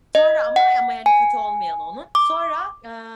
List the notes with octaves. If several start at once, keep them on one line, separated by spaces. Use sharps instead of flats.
D#5
F#5
G#5
D6